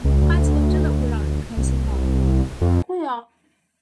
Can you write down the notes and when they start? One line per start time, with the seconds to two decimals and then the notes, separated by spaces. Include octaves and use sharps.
0.05 C#2
0.21 D2
1.57 C2
2.61 F2